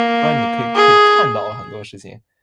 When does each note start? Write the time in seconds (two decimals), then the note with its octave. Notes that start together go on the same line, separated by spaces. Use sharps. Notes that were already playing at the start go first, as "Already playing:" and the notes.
Already playing: A#3
0.76 G#4